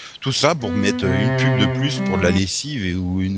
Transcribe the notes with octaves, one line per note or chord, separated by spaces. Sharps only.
B3
C3
G3